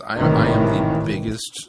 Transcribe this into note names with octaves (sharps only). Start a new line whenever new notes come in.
G#1 A2 C3 D#3 E3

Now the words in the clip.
I, I am the biggest